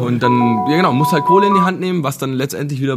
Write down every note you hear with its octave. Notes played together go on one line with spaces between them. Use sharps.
D4 F#4 A4 B5
F#5
F#5
B5
F#4 D5 B5
D6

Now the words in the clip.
Und dann, ja genau, musst halt Kohle in die Hand nehmen, was dann letztendlich wieder